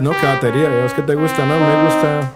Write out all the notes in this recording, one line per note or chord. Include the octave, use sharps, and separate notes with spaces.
G4
C#4
C4
D#4